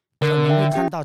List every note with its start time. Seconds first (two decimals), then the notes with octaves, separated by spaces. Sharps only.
0.22 D3 A#4
0.49 E5 G5
0.74 C#4 G4 G5